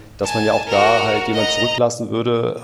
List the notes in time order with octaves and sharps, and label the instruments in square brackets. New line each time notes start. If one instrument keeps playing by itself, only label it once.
[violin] G#5 A5
F#4 A#4
D#5 A#5